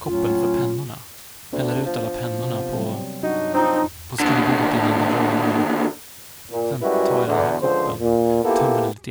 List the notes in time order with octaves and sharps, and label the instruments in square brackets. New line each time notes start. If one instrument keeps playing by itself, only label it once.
[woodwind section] A2 F#3 A3 C#4 F4
[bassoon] D2 [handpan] B3 D4
[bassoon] F3
[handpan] C3 B3
F#3 G3 C4
[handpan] F#3 D4 F#4 [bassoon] D#4
[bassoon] C4 [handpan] D4 F4 [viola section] D#4
[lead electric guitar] D#2 D3
[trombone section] A#2
F#2 G3 G#3 E4 F#4 B4
E2 B2 D3
C#2 D3 F3 C5
A#2
A#3 B3 E4 F4 G4 A4